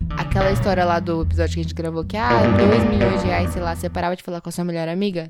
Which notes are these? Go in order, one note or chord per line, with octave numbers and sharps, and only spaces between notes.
E3
D3
C#3
B2
C#3
A#2
F#2
G2
E2
F#2
G2
A#2
G2
A#2
G2
A#2
G2
A#2
G2
A#2
G2
A#2
G2
G2
F#2
E2
E2